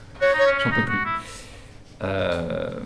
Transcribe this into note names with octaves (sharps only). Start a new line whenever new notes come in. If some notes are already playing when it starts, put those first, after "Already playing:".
F#4 C#5
D#4
C#5
C#4
C#4
D#4
F#4
E4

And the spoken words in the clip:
j'en peux plus.